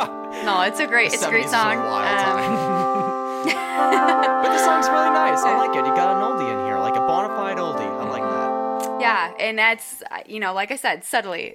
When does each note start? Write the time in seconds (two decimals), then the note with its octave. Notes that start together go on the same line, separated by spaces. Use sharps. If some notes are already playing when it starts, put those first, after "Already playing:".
Already playing: A3 D4 G4
0.75 A4 A5
1.22 C5 C6
1.68 C4 G4 D5 D6
3.54 C4 F4 G4 G5
3.78 D4 D5
3.94 C5
4.01 D4 D5
4.17 A4
4.25 C5
4.48 A4
4.55 C5
4.62 A4
4.70 C5
4.76 A4
4.83 C5
4.90 A4
4.97 C5
5.05 A4
5.41 C4 G4 A4
7.28 A3 C4 G4 C5
7.74 D4 D5
8.21 G4 G5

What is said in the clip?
No, it's a great, it's a great 70s is a song. wild Um, But the song's really nice. I like it. You got an oldie in here, like a bona fide oldie. I like Mhm. that. Yeah, and that's uh, you know, like I said, subtly.